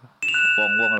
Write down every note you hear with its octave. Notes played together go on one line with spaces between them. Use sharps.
E7
F7
F#6